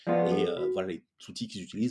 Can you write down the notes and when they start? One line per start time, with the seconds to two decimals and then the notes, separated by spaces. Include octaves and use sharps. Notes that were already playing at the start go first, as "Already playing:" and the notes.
0.07 F3 G#3 B3 F4 D5
0.22 G#4
0.32 A4
0.58 F#4